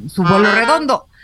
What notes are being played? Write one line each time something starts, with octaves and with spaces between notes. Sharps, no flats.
F3
G3
A#3